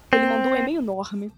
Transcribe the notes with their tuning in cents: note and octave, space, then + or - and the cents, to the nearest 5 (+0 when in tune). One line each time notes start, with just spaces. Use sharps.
C4 +0